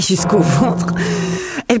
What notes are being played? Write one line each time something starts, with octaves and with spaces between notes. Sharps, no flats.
D#1 B1 E2 F3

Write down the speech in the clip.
jusqu'au ventre. Elle